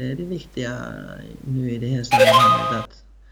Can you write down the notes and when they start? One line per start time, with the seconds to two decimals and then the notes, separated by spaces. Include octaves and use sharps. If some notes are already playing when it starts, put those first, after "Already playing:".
2.12 G#5
2.19 C5
2.26 E5
2.33 C6
2.40 D#6